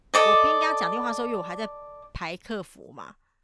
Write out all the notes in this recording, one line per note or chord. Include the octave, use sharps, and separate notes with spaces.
A4 D5 D#5